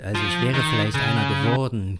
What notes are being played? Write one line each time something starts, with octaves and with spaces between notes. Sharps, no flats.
F3
D#3
C#3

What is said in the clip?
also ich wäre vielleicht einer geworden,